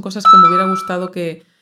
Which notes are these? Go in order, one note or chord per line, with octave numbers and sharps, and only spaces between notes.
E6
F6
D6